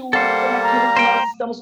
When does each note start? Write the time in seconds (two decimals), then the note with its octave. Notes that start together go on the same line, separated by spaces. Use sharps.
0.13 G3 A#3 A4 C5 F#5
0.63 A#5
0.97 C5 G5